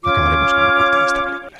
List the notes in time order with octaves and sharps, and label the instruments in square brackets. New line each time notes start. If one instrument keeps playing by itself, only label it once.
[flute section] C#4 F4 C#5 [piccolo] D6